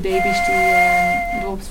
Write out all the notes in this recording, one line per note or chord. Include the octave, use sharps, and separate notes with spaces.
F5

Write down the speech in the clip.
baby's die ehm, bijvoorbeeld